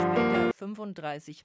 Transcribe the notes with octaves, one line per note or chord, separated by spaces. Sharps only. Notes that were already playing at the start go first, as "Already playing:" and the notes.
Already playing: G2 D3 F3
A#3
F4